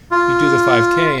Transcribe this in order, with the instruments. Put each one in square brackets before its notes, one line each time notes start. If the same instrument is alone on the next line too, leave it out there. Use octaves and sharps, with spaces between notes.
[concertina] F4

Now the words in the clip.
you do the 5K